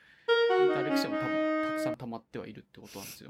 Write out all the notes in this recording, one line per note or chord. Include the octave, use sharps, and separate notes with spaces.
A#4
F#4
D#4
C#4
D#4